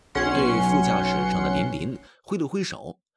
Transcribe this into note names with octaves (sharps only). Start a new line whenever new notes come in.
B1 C#4 F#5 C6 C#7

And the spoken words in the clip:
对副驾驶上的林林挥了挥手，